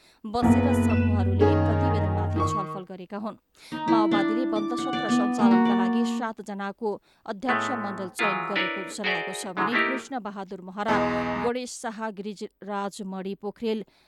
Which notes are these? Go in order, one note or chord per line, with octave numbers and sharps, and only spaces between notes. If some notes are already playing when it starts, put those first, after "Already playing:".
F#1 F#2 A#3 B3 B4
E7
D#3 C#4 G#4
D#3 C#6
D#4
E4
D4
D6
F#5
D5
B3
A#3
F#4
D5
A2 G#3 A3 B3
E3 F#3 G#3 E4 F4
D4 E4 A#4 B4 C#5
F#4 G#4 A#4 C5 D5 E5
D3 E3 F#3 G#3
A3 A#3 D#4 E4 G4 A#4
B1 E2 G#3 B3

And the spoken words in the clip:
बसेर समूहहरूले प्रतिवेदनमाथि छलफल गरेका हुन्। माओवादीले बन्द सत्र सञ्चालनका लागि सातजनाको अध्यक्ष मण्डल चयन गरेको जनाएको छ भने कृष्ण बहादुर महरा गणेश शाह गिरिराज मणि पोखरेल